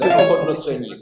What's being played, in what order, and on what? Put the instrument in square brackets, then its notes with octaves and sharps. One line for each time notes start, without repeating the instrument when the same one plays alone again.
[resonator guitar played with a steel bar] A5
F5
C#5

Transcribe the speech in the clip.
Neohodnocení.